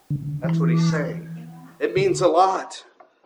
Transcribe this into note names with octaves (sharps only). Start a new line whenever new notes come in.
D3
E3
D3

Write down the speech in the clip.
That's what he's saying. It means a lot.